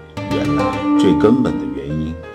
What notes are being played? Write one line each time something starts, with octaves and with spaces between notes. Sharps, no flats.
D4
D4
D4
C4
D4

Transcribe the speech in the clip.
原来最根本的原因